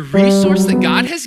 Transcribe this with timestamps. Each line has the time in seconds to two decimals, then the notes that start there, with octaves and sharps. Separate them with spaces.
0.14 G3
0.43 F#3
0.72 B3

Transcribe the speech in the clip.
resource that God has